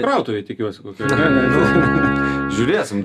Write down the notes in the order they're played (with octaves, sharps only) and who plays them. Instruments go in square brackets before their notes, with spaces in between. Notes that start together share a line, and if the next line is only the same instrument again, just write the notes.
[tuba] C#2 [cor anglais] C#4